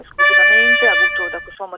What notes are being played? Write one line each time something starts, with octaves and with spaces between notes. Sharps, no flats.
D5